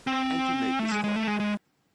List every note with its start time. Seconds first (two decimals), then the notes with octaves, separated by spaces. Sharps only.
0.07 C4
0.79 A3
0.92 G#3
1.04 G#3
1.16 A3
1.27 G#3
1.40 G#3